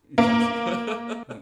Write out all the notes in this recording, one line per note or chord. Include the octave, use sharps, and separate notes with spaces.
A#3